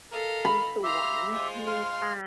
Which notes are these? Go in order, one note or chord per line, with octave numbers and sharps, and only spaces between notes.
A4 A#4 D#5 F5
B5
G4 E5 F5 A#5 C6
G#3 F4 C5
F5 C6